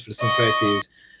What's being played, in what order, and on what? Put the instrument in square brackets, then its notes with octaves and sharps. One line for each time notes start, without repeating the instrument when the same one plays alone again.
[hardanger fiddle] D#5 [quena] C#6